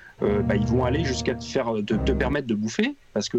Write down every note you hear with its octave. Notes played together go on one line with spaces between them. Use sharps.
A1 D#2 B2 A#3
C2 G#2 C3 D#3 F#3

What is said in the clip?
euh, bah, ils vont aller jusqu'à te faire, de te permettre de bouffer, parce que